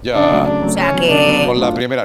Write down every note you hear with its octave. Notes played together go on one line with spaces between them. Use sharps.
C#3 D4
F#3 A3
C#3 D4
F#3 A3
C#3 C#4
F#3 B3
C#3 D4
F#3 B3
F#3
A3 D4 F4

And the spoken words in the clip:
Ya. O sea que... Con la primera.